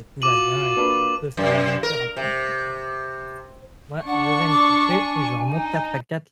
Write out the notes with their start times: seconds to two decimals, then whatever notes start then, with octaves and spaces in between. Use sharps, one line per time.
0.22 F4 F#4 D6 D#7 F#7
0.77 A#3 D4 B4
1.37 F#2
1.83 A#4
2.17 C3
4.07 D4 F#5 C#6
4.50 D6
4.89 G#5
5.52 D#4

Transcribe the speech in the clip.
tout va bien et qu'on peut faire l'aventure à trois compagnons, moi, je vais me coucher et je remonte 4 à 4